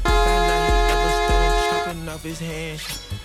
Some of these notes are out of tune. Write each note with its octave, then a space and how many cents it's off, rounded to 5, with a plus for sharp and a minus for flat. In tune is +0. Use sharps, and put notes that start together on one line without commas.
F4 +0 G#4 +20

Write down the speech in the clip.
Find out he ever stole, I'm chopping off his hand.